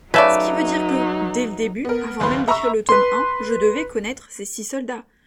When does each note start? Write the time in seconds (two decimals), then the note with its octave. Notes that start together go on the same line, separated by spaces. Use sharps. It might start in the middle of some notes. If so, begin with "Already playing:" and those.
0.14 C#3 F#3 A3 D#4 B4 D5 E5
1.85 B3 A#4
2.20 F#1 D#2 B4 C6
2.48 E5 A#5 B5 C#6 E6
2.89 B4 C6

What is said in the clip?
Ce qui veut dire que, dès le début, avant même d'écrire le tome 1, je devais connaître ces six soldats,